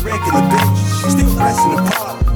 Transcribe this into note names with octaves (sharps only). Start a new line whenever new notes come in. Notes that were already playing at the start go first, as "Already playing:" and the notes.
Already playing: D#3 G#3
C#6
A#5
D#3 F#3 C#4 G#5
A#5
F#3 C#4
G#5
A#5
F#3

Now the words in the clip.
regular bitch. Still dressing the part